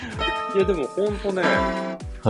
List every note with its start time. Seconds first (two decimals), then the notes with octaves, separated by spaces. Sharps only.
0.19 A4 D#5
1.43 F#3 C4 E4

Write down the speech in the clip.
いや、でもほんとね、す。